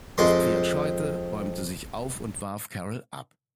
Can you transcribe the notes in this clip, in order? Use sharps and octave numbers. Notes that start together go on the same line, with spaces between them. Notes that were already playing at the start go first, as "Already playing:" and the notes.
F2 G#3 C6